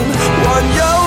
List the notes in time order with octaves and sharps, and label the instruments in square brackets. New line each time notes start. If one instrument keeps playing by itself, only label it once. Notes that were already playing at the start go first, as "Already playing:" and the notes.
[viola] E3 G#4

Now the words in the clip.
还有